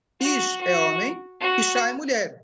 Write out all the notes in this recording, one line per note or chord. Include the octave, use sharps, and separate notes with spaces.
F#4
F#4
F#4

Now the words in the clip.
Ish é homem, Isha é mulher.